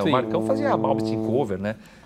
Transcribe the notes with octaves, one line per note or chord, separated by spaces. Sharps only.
A2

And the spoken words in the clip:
Sim. O Marcão fazia Malmsteen cover, né?